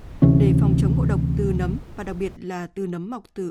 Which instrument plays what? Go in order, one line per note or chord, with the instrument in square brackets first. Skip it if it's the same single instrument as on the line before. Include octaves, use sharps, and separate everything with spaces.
[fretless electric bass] D2 C3 E3 C#4